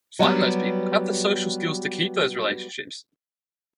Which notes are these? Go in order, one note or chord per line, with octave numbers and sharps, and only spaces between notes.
F#3 G3 B3 G4